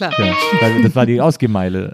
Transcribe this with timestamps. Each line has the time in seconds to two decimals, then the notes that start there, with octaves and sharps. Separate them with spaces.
0.13 D#5
0.22 D#4
0.32 C#5
0.42 A#4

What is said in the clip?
Ja, klar. Ja, weil das war die Ausgehmeile.